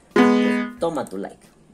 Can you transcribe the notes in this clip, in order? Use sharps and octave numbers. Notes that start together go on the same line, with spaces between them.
G#3 B3